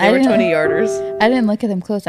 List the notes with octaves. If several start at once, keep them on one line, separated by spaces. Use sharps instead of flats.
E5
G4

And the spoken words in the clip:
they I were didn't, twenty yarders. I didn't look at them close.